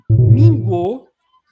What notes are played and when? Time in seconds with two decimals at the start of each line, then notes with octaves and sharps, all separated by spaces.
0.10 A2
0.18 B2
0.27 A2